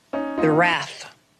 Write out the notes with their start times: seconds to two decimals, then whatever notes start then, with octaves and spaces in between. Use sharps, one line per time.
0.13 C#4 D#4
0.38 D#4 F4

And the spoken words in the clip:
the wrath